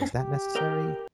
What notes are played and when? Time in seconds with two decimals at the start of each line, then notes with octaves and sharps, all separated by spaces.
0.19 G4
0.55 A#4 G5